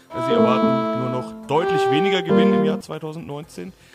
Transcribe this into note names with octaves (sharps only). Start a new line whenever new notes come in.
E4
A#3
A3
A3
G4
G3 A#3 F4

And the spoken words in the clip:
Sie erwarten nur noch deutlich weniger Gewinn im Jahr 2019.